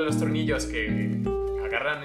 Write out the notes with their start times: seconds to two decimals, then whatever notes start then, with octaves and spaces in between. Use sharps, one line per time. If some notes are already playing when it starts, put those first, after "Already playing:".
Already playing: D#4
0.09 A#2 G3 A#3
0.48 A#1
0.87 A#2 G3 A#3
1.26 A#1 G4